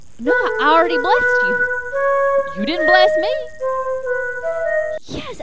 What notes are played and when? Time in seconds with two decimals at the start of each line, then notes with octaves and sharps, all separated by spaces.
0.26 B4
0.47 A4
0.68 A#4
0.89 B4
1.10 B4
1.93 C#5
2.77 D#5
3.60 C5
4.02 C5
4.06 B4
4.43 E5
4.64 D#5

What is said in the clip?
no, I already blessed you. You didn't bless me. Yes,